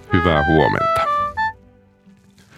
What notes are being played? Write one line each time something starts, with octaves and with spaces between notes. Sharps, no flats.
G#4
G5
A5
E5
D5
A5